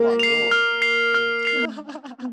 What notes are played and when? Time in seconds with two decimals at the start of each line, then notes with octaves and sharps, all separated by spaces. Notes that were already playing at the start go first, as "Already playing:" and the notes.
Already playing: A#3
0.19 C7 F7
0.51 F6
0.82 C7 F7
1.14 F6
1.45 C7 F7